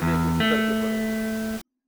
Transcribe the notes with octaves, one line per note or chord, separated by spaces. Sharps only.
E2
A3